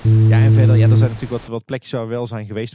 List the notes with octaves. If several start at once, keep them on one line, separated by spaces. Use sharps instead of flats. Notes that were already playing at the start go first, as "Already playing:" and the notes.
A2